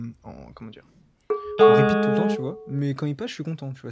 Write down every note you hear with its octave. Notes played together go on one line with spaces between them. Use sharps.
G#4
G#3 A4 F#5 C#6